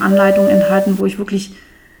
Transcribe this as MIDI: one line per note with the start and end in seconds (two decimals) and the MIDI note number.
0.11 0.84 74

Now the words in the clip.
Anleitungen enthalten, wo ich wirklich